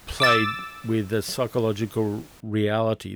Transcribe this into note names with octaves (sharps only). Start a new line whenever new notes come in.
D6 E6 A6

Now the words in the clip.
played with a psychological reality